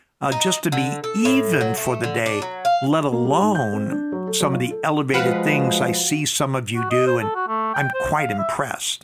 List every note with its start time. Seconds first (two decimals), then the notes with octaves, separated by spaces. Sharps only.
0.32 D#4
0.72 D3
1.04 A4
1.25 A2
1.61 F#3
1.77 A3
2.04 D3
2.26 D4
2.42 F#3
2.65 F5
3.12 A#3
3.25 G3
3.42 G#2
3.55 G6
3.73 C4
3.90 D4
4.12 F#3
4.27 A4
4.40 F#3
4.54 F4
4.71 A4
5.14 F3 G#3 F#4 B4 F5
6.76 F#4
6.90 D#5
7.07 C5
7.21 A4
7.35 F#4
7.48 A3
7.74 G5
7.94 C5
8.18 F5
8.38 E5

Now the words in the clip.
uh, just to be even for the day. Let alone some of the elevated things I see some of you do and I'm quite impressed.